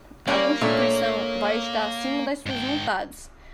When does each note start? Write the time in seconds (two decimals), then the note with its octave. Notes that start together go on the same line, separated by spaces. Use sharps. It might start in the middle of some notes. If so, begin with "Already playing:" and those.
0.28 G3 A#3 C#4 A#4 D5
0.61 A#2 A3 D4 C#5
2.46 G#2 G5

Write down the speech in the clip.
A Constituição vai estar acima das suas vontades.